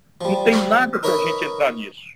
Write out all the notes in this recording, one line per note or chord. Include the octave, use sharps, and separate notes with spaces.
F3 G3
D#4 A#4 B4 C#5 D#5 E5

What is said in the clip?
Não tem nada que a gente entrar nisso.